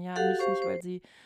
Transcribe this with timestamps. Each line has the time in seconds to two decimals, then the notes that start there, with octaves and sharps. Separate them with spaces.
0.16 F#4 G4 A4 F5 F#5
0.39 G4 C5 F5 C#6
0.62 C5